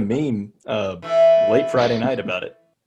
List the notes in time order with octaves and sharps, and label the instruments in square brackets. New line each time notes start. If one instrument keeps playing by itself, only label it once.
[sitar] E3 A3 E4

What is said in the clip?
meme uh, late Friday night about it.